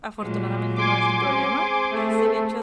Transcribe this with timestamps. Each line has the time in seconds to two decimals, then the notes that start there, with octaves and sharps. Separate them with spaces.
0.19 A#2 F#3 G#3
0.76 G#5 C6 D6
1.21 G#3 C4 C#4
1.60 C4 G#4
1.91 A3